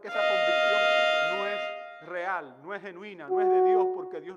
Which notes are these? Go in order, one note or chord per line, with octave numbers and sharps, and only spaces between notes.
D#5 F5
F#4